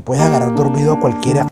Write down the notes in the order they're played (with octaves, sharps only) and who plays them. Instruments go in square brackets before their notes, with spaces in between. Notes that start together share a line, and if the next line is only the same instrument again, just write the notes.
[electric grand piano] A#3 [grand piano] G4
[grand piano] D4
D4
D3